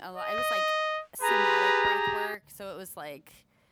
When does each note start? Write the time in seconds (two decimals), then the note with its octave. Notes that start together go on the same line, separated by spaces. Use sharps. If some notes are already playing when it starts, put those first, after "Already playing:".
0.17 D#5
1.22 G4 G#4 B4 A#5